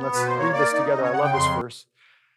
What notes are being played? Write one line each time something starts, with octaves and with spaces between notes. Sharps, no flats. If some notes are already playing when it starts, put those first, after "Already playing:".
Already playing: B3
B2 B4
C5
A#3
C#5
A#3 D5
D#4
C#3 D#5
C#5
C#3 F#5
G5
F2 C6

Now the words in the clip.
Let's read this together. I love this verse.